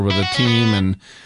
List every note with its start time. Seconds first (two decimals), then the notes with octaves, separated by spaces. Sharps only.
0.11 E4
0.22 F#4
0.34 C#4
0.46 B3